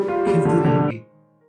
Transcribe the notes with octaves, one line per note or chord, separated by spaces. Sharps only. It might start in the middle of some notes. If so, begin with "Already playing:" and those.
Already playing: G3 G4
F4
G3
D3
D3